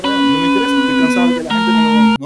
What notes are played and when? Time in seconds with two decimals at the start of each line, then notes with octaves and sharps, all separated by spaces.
0.04 C#4 B4
0.77 C4
1.02 B3
1.51 A3 A#4
1.75 A3
2.00 A3